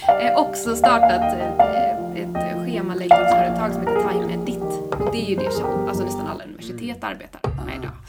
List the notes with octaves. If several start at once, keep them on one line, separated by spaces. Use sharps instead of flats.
G5
G3 D5 F5
G3
G3
D#2
D#2 D5 F5
D#2 F5 G#5
D#3 D#5 G5
G3 D#5 G5
D2 D5 F5
D2
F3
F3
D2 D#5 G5
F3
F3
F3
A#1 D5 F5
A#1
A#1
G3
A#1 A#4
G#4
A#1 G4
G#4
A#1
G3
D#3 G4
G3
G2 G#4
G2
G2 C5
A#4
G1 G#4
G4 A#4
G1
G1